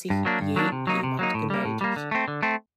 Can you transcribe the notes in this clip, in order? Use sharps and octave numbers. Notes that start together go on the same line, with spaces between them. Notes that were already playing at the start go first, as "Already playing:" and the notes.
G2
F#3 A#3 D4
G2
F#3 A#3 D4
C3
F#3 A#3 D#4
C3
F#3 A#3 D#4
A2
G3 A#3
A2
G3 A#3
D3
A3 C4
D3
A3 C4